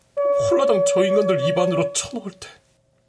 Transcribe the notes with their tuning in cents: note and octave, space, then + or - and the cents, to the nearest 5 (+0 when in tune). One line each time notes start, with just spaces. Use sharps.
C#5 +35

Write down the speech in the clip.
홀라당 저 인간들 입안으로 쳐놓을 때.